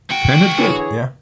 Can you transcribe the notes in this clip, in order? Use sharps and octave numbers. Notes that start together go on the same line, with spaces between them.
C#2 F#4 G5
D3 E3 G#4 C#5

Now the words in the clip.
Parenthood's good. Yeah.